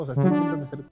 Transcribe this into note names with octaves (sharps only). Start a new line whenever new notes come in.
C#3
F#3
D4